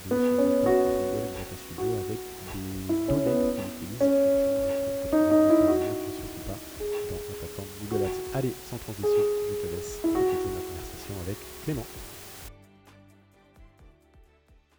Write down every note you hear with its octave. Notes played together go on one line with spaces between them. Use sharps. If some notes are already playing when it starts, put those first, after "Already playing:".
B3
C#4
F#4
F#4
E4
C#4
B3
C#4
D#4
D#4
E4
F#4
G#4
F#4
G#4
E4
F#4